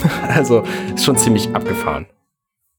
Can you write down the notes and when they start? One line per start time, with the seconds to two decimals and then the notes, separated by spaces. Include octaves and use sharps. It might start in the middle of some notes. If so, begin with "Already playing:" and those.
Already playing: A#3 C#4 D#4
0.12 F3 G#4
0.37 F#4
0.63 G3
0.89 B3
1.14 A#2 A4
1.40 A#2
1.66 A3 A#4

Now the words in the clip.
also ist schon ziemlich abgefahren.